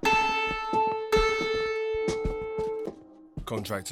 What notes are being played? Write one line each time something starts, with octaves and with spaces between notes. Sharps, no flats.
A4
A4